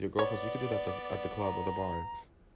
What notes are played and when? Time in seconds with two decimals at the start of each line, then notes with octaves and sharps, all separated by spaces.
0.19 B3 C#5 D5
1.39 A#5